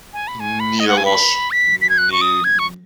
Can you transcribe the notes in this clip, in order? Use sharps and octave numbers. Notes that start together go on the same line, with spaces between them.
G#5
B5
G#5
B5
D#5
F#5
G#5
B5
B6
B6
G#6
F#6
C#6
D#6
G#6
C#6